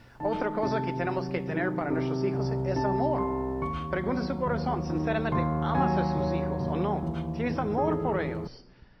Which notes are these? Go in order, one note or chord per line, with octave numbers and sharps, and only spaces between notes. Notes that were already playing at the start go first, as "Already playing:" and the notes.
D#3 A5
C3 A5
F#3
D#3
C3
C2
C3 A5
C2 C6
D#2 C#6
F#3
D#2
D#3
D#2 C6
F#3 G#5
D#2 C#5
D#2
E3
G#2
G#4
E3 A4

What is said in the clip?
Otra cosa que tenemos que tener para nuestros hijos es amor. Pregunta su corazón, sinceramente, ¿amas a sus hijos o no? ¿Tienes amor por ellos?